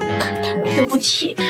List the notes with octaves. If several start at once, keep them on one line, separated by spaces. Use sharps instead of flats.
G2
A2